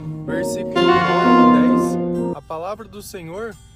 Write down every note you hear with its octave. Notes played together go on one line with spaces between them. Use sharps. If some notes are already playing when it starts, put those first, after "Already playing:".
Already playing: D#3
F#3 A#3
F3 F4
F#4
F4
B3 D#4 A#4 D#5
F3
A#3